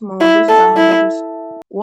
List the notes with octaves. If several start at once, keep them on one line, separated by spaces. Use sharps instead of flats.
E4
A4
E4